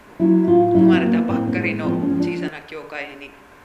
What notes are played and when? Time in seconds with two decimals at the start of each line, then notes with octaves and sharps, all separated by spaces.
0.20 F#3 E4
0.47 A2 F4
0.74 F#3 E4
0.93 C4
1.02 A#3
1.11 B3
1.29 A2 C4
1.47 C4
1.56 G#3
1.66 B3
1.84 F3 C4
2.02 C#4
2.11 F3
2.20 D4